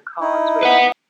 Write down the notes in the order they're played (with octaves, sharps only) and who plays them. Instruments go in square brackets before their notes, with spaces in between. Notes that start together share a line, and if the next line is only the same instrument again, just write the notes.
[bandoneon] D#4 E4
[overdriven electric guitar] B4 F#5